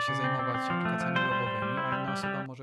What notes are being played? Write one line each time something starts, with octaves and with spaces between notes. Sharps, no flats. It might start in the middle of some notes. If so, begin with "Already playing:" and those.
Already playing: D5
C#3
C4
C4
C4
F3
A3
F3
G3 C5
G3
G3
G3
E4
G3
G3
G3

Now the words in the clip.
się zajmować aplikacjami webowymi, a inna osoba może